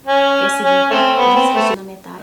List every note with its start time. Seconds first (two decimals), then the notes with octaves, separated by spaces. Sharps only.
0.06 C#4
0.63 C#4
0.91 A3 C4
1.18 B3
1.35 C4
1.55 A3